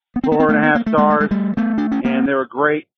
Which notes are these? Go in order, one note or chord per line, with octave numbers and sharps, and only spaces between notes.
B3
C4
B3
C4
A3 B3
B3
A#3
A3
G#3 A#3
A3
G#3
G3 A3
A3 B3
D4
C#4
A#3 C4